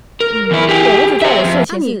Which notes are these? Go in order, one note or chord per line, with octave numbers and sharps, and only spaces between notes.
A#4
E2 E4
G4 G#4
C5 E5
F2